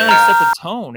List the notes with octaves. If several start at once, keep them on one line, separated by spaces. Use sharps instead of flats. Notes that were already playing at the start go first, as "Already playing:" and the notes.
Already playing: G6
A#5 F6